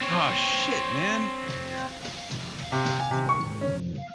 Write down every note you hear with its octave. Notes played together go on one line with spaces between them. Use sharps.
C4 C#5
C3
G#5
C3
C#6
C#4